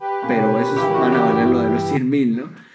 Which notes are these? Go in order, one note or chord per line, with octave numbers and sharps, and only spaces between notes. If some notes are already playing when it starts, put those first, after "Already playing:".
Already playing: G4 B4
A#2 A#3 C#4
C#3 E3 A#3 C#4 E4 G4
F#4
E4 G4
G2 E3 G3 B3 E4 G4